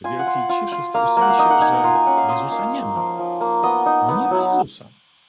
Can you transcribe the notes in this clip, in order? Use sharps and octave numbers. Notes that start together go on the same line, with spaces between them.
F4 G#5
F#5
F4
F#5
F4
F4
A#3 F5
A#3 F#5
F5
D#4 D#5
F#5
D#4 G#5
A#5
F4 A#5
G#5
C#4 F#5
F5
F4 D#5
D#5
A#3 F5
F5
A#3
F3
F3
A#3
B3 D#5
D#4
B3
F#3